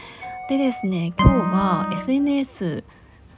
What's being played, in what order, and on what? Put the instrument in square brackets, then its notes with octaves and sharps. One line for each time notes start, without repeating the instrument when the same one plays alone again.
[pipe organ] F#5
[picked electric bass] F#3 [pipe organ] G3 [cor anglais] D#4 [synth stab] C6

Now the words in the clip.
でですね今日は SNS